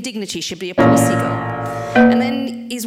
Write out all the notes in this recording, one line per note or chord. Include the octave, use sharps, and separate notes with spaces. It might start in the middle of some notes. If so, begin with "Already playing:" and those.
A1 A#2 C#4
A#3 B4 D#5